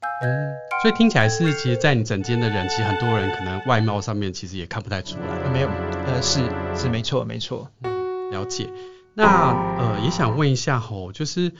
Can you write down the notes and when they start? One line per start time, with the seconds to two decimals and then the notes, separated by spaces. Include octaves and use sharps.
0.02 F5 G#5 E6 G6
0.21 B4 D#5 G6 G#6
0.71 F#5 G5 C6 F6 C#7 D7
1.21 A4 G5 G#6
1.44 C#6 F6 G6 C7 C#7 F7
1.67 A#4 C5
2.22 A4 F#5 A5
5.05 F2 C#3 F3 F#3 D4 E4
7.84 F#4
9.22 G#1 F3 G4 A#5 B5